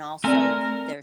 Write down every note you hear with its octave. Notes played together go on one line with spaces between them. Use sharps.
A3 C4 A4 A#4 D5 G#5